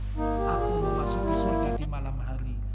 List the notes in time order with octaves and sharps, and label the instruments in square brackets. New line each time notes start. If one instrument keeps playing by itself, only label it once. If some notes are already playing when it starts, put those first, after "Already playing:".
[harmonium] A#3 D#4
G4
A#2
G#4
A#2
G4
G3 F4
E4
A#3
E4
A#2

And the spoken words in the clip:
Aku memasuki surga di malam hari